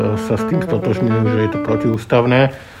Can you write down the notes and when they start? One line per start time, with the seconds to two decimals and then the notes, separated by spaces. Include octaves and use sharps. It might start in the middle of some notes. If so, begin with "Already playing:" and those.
Already playing: A3
0.38 A3
0.52 F#3
0.67 E3
0.82 F#3
0.95 F#3
1.10 A3
1.25 B3
1.38 E4
1.53 D4
1.67 D4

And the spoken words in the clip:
sa s tým stotožňujú, že je to protiústavné.